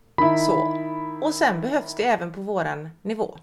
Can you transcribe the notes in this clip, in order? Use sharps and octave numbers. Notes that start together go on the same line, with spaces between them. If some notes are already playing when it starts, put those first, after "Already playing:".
D#3 E4 B5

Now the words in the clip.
så. Och sen behövs det även på våran nivå.